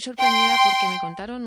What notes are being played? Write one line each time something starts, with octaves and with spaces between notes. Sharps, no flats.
G5 C6